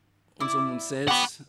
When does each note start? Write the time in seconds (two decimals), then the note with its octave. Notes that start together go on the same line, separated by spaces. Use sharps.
0.40 E4 D5
1.08 F#4 G4 D5 F#5 B5